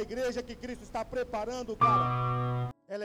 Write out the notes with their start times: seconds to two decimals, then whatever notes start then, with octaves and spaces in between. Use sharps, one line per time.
1.81 B2 D6